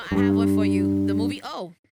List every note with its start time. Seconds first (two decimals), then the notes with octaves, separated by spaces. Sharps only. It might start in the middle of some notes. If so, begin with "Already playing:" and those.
0.12 G2